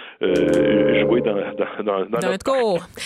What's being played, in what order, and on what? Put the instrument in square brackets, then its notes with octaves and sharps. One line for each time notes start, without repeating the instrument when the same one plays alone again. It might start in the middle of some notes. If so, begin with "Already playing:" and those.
[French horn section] D2 D4 G#4 A4 B4 C5